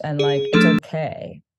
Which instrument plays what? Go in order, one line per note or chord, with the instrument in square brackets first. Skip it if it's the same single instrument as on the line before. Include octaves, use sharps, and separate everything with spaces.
[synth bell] G#4
F3 A3 D4 A4